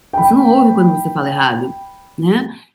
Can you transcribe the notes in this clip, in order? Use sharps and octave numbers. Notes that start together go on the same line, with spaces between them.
G5 B5